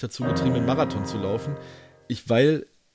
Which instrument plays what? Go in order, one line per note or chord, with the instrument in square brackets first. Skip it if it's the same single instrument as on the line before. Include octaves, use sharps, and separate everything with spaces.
[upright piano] F2 C3 D#3 F3 C#4 D#4